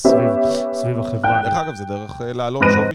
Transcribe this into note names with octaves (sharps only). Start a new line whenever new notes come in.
B3 C#4 G4 B4 C#5 E5
G5 F#6
F2 G#2 B4 F#6 A#6 D#7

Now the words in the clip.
סביב, סביב החברה. דרך אני... אגב, זה דרך אה, להעלות שווי